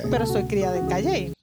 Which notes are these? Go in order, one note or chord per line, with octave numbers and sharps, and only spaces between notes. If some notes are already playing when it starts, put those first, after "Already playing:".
C#2 B2 A3 G#4
A4
F#4
G#4
F#4
C#2 C#3 E3
G#4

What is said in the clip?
pero soy criada en Calle.